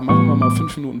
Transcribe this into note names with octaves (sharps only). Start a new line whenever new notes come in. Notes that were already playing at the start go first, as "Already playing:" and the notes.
A2 E3 G3 B3 C#6
D6